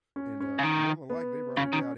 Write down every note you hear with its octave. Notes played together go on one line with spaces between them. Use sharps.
C#4
C#4
C#3
D#3
B3
C#3 C#4
D#3